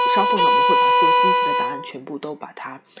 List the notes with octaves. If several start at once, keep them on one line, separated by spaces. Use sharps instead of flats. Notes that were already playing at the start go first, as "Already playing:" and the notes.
Already playing: B4
B4